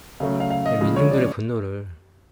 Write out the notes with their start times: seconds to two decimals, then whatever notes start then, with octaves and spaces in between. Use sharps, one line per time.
0.20 C#3 F#3 A3 C#4 F5
0.40 F5
0.50 F5
0.66 D#5
0.81 C#3 F3 G#3
0.96 C#5
1.11 D5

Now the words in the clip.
민중들의 분노를